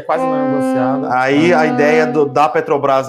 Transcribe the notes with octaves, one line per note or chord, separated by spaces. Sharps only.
C4
B3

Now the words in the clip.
quase não negociada. Aí né? a ideia do, da Petrobras